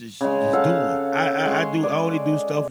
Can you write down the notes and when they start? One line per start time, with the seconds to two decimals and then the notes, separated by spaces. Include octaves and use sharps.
0.21 C#3 G#3
0.53 A4 F5 F#5 A5
1.45 G#3 F#5 C6 C#6
1.83 D5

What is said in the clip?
is just doing. I, I I do I only do stuff